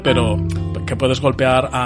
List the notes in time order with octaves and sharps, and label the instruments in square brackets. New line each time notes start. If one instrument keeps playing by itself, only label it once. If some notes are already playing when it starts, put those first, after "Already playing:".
[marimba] F#2 E3 E4